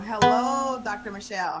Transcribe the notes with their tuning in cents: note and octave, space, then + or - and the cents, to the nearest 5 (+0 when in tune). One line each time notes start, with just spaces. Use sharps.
B3 -5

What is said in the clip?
Hello, Dr. Michelle.